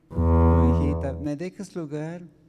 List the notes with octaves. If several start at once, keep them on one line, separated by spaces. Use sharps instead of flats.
E2